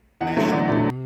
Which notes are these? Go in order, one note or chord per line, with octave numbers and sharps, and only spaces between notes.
E2 F#5
D3 F#3 A3 E5
E2 D5
D3 F#3 A3 D5